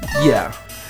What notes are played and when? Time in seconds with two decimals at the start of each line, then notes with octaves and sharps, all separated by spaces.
0.08 A#5
0.11 A5
0.15 D5
0.18 C#6
0.21 B4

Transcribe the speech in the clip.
Yeah.